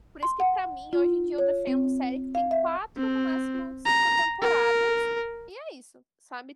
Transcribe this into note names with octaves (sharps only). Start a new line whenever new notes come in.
C6
F#5
F4
C#5
C4
F5
E5
C4
A#5
A#4